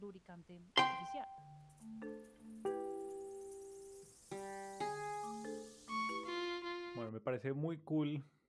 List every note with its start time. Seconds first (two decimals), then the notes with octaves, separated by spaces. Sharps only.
0.77 G5 C6
2.65 G4
4.31 G3
4.80 G#4
5.90 C#6
6.26 F4
6.64 F4